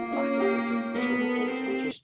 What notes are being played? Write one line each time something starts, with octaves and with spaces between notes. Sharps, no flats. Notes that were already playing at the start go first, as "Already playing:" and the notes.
Already playing: A#3 F4
C#4
G4
B3 A#4
A#4
A4
C4
G4